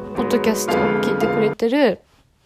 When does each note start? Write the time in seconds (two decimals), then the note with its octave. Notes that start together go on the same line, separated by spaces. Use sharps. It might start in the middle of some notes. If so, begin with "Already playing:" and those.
Already playing: G#2 F#3 B3 F#4
0.15 G#2 F#3 B3
0.68 F2 D3 G#3 B3 F4 F5
1.21 F2 D3 G#3 B3 F4 F5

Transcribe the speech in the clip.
ポッドキャスト聞いてくれてる